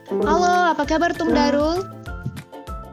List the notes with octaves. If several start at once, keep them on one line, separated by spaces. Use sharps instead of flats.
G3
G#3
G3
A#3
B3